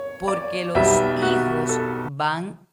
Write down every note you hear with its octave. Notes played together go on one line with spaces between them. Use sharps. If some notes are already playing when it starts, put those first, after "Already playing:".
Already playing: C#5
D5
B1 B2 G3 E5
F#4
A4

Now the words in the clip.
porque los hijos van